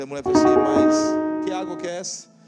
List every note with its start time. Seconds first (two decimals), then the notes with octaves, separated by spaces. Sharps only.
0.26 F#4
0.35 D#4
0.45 F#4
0.56 G#4
0.76 D#4